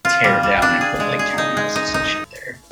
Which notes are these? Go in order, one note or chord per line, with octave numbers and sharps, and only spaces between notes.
F4
G3
G3
D4
G#4
G#3
G#4
D#4
G#3
D#4
D#4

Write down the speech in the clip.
tear down and put like townhouses and shit there.